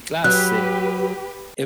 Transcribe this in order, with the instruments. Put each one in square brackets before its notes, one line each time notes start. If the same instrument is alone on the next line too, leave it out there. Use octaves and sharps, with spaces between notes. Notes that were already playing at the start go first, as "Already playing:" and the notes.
[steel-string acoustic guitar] F#3 [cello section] G4 B4 [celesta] F#6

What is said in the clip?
classe. È